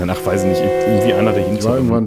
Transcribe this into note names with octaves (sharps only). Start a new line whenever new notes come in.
E3 F#4 C5